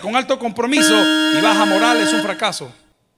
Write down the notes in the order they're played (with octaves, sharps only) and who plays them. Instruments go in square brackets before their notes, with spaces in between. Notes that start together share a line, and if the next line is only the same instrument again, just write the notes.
[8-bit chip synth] D#4 F6 G#6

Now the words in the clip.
con alto compromiso y baja moral es un fracaso.